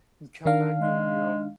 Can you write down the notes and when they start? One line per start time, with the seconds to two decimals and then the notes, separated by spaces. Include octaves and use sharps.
0.45 D#3 D4 A#4 F5
0.80 G#3